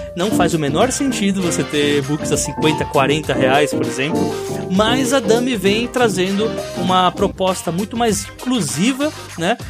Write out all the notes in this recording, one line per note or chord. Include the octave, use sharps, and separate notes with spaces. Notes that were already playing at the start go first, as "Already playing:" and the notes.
Already playing: D5
G2 D3 A3 D4 F4
A2 F3 A#3 D#4
D#2 D#3 A3
A#4
F2 C3 F3 C4 C5
A#2 G3 D4
F2 D3 A3 D5
D5
A5
C3 D#3 A#3 F4 A5
A#5
A5
C3 D#3 G3 C4
A#2 G3 C4 D#4 D5
C5
A#4
C5
A#2 F3 C4 D#4 A#4
G2 D#3 A#3 D4 F4 A4
G4
D2 D3 G3
C3 D#3 G3 C4 D#4 A4
A#4
D#2 D#3 G3 C4 F4 C5
C2 C3 F3
D2 C3 D#3
F2 D#3 G3 D5
D#5
C2 A#2 A3 G5
C4 D#4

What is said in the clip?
Não faz o menor sentido você ter e-books a 50, 40 reais, por exemplo. Mas a Dami vem trazendo uma proposta muito mais inclusiva, né?